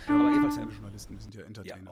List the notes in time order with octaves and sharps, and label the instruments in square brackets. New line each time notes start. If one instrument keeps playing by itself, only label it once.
[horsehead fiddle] D4